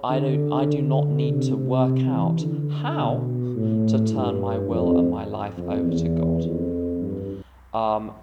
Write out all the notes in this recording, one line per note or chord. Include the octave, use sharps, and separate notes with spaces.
D3
D3
C3
C3
E3
D3
B2
A2
G2
F2
F2
E2
F2
G2